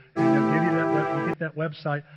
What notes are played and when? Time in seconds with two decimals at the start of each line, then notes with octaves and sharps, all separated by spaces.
0.15 A2 E3 E4 G4
0.88 A2 E3